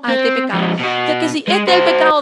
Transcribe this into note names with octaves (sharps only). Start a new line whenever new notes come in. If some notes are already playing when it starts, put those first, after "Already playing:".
C4
F2 G#3
B2 F#4
G#3
F#4 C5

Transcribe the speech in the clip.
a este pecado. De que si este es el pecado